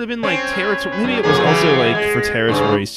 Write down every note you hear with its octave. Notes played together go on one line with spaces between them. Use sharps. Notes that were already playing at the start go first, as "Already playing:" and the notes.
C4 C#4
F#2
F2 A#3 G#4
C#3 E3 F#3
G#3
G2 C#3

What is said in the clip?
have been like territory. Maybe it was also like for territories